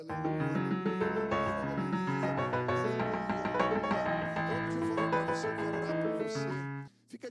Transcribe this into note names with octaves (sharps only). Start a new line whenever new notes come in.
D#2
D#3
C#3
F#3
F#3
F#3 A4
C#2 A4
A3 A4
C#2 C#5
C#2
C#3
F#3
F#3
C#3
B1 D#5
B2 C#5
B2 B4
B2 C#5
A3
B1
B1
B1
B1
B4
B1 C#5
A4
B1
C#5
B1 D#5
A1 D#5
A1
A1
A2
E3
A2
A1 C#5
A1 B4
A1 B4
A2 A4
A1 G#4
A1 G#4
E3 D#4
A3
A3
C#3
C#3